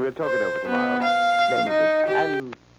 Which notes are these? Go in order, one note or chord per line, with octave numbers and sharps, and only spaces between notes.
C5
B3
F5
D#4
G4